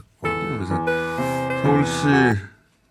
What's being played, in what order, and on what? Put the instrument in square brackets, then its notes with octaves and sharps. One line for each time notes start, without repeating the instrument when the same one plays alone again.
[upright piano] E2 [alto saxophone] A4
[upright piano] E2
[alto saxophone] B4
[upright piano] C3 [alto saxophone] C5
[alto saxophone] C5
[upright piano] E2
[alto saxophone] B4
[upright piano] F#4 [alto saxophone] A4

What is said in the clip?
거거든요. 그래서 서울시